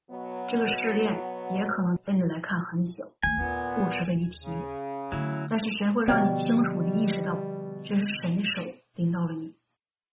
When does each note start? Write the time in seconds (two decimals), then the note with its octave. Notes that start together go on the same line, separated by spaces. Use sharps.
0.10 B2 F#3 B3
3.23 D#3 A3 G#5
3.37 D#2 A#2 B3 F4
4.42 C#3
5.12 D3 F#3 A3 E4
6.08 B2 D3 F3 G3 C#5 D5 G5